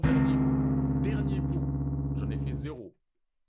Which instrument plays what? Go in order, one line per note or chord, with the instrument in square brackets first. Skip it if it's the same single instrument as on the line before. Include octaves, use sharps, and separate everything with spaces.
[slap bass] C#2 D#3 C4